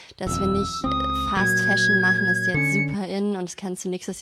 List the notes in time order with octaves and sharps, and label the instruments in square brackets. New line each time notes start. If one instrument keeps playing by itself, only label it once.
[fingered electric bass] D#1 F2 [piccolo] E6
[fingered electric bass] C#2 C4 [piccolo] D#6
[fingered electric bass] A#2 F#3 [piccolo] G#6
[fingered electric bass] D3 C#4 [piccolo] C#7